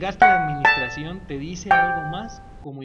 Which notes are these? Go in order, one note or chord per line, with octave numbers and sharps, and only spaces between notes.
F#5
A5
G5